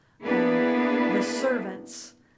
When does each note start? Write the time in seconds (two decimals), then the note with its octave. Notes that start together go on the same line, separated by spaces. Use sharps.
0.23 A#3 B3 D4 E4 G#4 B4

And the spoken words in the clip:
um, the servants,